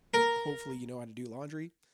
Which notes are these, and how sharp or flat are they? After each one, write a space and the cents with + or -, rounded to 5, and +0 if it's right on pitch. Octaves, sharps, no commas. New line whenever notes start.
A#4 +0